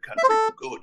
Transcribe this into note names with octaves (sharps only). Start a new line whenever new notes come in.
E5
C5
A4